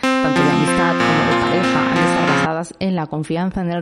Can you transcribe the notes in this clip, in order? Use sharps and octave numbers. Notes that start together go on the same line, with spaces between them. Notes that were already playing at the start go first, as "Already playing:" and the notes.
C4
F3
C4
A#2
F4
C4
F3
C#3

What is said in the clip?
tanto de amistad como de pareja, han de estar basadas en la confianza, en el